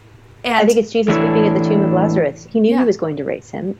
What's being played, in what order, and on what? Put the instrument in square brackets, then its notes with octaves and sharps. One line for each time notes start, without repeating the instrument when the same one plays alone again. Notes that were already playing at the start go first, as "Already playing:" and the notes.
[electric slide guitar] A2 E3 D4 E4 A4 C#5